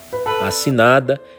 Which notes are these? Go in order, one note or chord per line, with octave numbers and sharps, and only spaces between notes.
B4
A4 B4